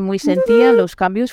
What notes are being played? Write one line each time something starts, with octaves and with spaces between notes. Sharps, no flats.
D4
C5
A#4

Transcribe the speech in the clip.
muy sencilla, los cambios